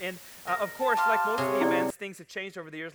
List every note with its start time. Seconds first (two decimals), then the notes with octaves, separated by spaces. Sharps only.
0.47 A#4
0.79 A5
0.97 G4 C5 F5
1.38 C3 G#4 C#5
1.61 E4 D5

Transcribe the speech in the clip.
And uh, of course, like most of the events, things have changed over the years.